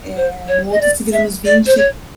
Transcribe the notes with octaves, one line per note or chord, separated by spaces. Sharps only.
C5
C#5
D#5
D5
E5
D5
C5
C#5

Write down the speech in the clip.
É, no outro Se Vira nos 20,